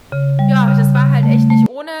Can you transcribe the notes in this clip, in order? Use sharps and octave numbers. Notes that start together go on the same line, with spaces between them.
C#3
G3
C#3
C#3
A3
A3